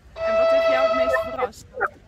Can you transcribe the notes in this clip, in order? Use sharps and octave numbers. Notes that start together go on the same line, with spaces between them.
E5